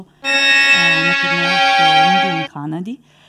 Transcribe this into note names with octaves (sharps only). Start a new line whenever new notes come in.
C#4 A#6 E7
G5